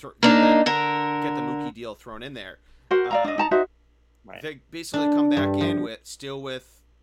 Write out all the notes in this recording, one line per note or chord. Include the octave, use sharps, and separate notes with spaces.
A#3 D4 D#4
D3 A#4
F#4 A#4 C5 F#5
D5 F5 A#5
D4 D#5
D#4 A5 A#5
D#4 F#4 C5 E5
D4
G2
F3